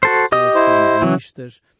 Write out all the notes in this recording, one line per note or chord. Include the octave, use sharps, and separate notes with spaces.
F#4 A4 C5
G4 D#5 D#6
E4 C5
E3 F#3